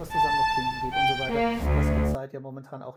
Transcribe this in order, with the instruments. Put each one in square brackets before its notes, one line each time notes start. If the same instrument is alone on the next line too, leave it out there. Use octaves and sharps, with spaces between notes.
[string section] A5
G5
A#3
D2